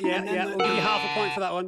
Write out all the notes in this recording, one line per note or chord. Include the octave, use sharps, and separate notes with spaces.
E4
A#4 F#5 A5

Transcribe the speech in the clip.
Yeah, yeah. the- we'll give the- you half a point for that one.